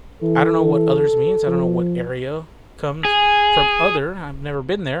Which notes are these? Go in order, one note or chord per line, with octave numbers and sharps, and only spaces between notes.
E3 A4
F3
G#4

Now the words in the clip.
I don't know what others means. I don't know what area comes from other. I've never been there.